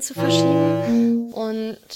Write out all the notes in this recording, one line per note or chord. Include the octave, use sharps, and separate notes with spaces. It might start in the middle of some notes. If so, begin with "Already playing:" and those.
A#2 E3
A#3